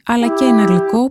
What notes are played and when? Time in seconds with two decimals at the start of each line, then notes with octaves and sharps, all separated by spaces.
0.21 E4 G4